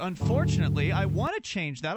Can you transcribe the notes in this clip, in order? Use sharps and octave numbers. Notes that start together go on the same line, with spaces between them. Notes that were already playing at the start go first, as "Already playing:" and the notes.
D#2 G#2 B2 D3 F#3 A#3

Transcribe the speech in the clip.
Unfortunately, I want to change that.